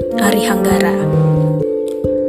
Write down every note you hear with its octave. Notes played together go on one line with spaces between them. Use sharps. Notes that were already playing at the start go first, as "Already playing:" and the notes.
A#3
G3
D#3